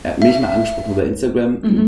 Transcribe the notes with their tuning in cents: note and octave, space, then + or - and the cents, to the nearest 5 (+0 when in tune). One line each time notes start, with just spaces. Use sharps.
E5 +25